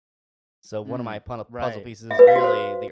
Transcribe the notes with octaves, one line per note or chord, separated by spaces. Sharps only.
E5
B4
F5
F#4
C5